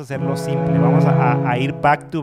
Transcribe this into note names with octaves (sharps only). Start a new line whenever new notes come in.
C#3 E3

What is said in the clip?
a hacerlo simple, vamos a ir back to